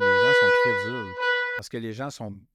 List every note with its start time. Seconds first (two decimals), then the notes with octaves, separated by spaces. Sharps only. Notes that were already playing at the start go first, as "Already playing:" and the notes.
Already playing: B4
1.18 B4